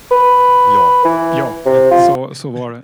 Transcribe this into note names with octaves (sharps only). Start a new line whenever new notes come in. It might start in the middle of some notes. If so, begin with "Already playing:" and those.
B4
E3
C3
F4